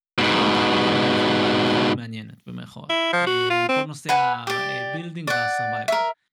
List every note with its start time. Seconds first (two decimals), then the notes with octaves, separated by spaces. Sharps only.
0.18 G#2 B2
2.89 E4
3.13 F3
3.27 F#4
3.50 F4
3.69 C4
4.09 B4 F#5 G#5
4.47 G4 D5
5.27 D5 F#5
5.88 A#4 E5